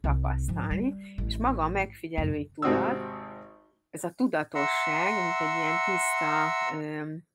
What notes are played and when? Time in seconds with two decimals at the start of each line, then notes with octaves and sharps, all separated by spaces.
0.04 C2
0.48 G#2 F3
0.71 G3
1.18 A1
2.18 F#1 F2
2.62 G#1 C3 C4 F#4 D#6 E6
4.55 E5 F#5 A#5 C6 E6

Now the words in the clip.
tapasztalni, és maga a megfigyelői tudat, ez a tudatosság, mint egy ilyen tiszta, ö,